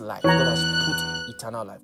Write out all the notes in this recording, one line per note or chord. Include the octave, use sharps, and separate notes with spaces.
E2 C#5 A#5 F#6